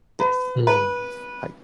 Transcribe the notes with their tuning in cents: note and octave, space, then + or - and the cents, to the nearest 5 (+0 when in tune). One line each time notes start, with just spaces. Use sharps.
B4 +35
B4 -20